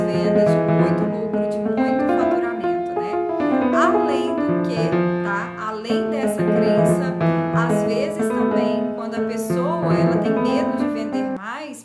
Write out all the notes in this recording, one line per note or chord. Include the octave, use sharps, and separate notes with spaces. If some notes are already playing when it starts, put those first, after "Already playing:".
Already playing: F3 G#3
F3
G#3
G#3
E3
E3
F3
F3
G#3
G#3
A3
C4
C4
D4
F4
E4
F4
F4
G#4
F4
E4
D4
C4
B3
E4
F4
G#4
F4
E4
D4
F3
E3
F3
A3
G#3
F3
G#3
A3
G#3
E3
F3
E3
E3
G#3
G#3
A3
B3
A3
G#3
A3
F3
E3
F3
E3
F3
G#3
A3
B3
C4
D4
C4